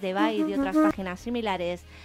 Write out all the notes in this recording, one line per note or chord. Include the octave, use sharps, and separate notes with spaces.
D#4
D#4
C#4
D#4